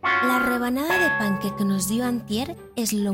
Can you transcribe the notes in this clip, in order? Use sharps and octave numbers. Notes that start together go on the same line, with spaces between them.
C#4 F4 F#4
C#2 C#5 A5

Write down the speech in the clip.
La rebanada de panque que nos dio Antier es lo